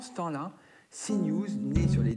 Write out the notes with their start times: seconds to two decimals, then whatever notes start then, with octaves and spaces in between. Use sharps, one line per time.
1.10 G#3 C4
1.76 D2 C#3 F#3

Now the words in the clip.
ce temps-là, CNews, né sur les